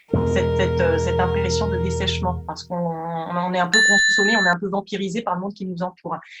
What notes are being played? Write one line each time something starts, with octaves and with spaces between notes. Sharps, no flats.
E2 B2 G#3 A#4
A6